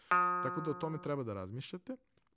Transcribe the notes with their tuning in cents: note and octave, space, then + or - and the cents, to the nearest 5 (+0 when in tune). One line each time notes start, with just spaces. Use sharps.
F3 +35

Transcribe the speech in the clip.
Tako da o tome treba da razmišljate.